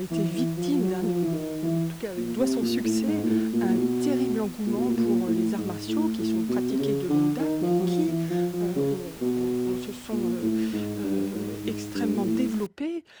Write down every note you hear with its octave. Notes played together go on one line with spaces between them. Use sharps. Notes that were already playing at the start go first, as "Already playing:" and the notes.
E3
E3
F3
F3
F#3
F3
E3
D#3
E3
A#2
C3
A#2
A2
G#2
A#2
A2
A#2
A#2
B2
A#2
B2
A#2
A#2
A2
G#2
A2
A2
B2
C3
C#3
D3
D#3
F3
F#3
F3
E3
F3
F3
C#3
B2
A#2
A2
G#2
G2
G#2
G#2
G2
A#2
A2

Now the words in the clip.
été victime d'un ou en tout cas doit son succès un terrible engouement pour euh, les arts martiaux qui sont pratiqués de longue date, mais qui euh, on, se sont euh, extrêmement développés